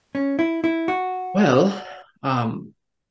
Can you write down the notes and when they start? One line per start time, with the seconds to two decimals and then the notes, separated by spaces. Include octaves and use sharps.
0.15 C#4
0.39 E4
0.64 E4
0.88 F#4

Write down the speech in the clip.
Well, um,